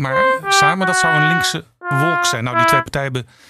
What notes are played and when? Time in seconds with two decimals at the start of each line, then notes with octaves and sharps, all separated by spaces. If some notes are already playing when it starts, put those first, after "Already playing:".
0.11 C5
0.45 G4
0.80 F#4
1.84 F4
2.54 E4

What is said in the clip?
Maar samen, dat zou een linkse wolk zijn. Nou, die twee partijen hebben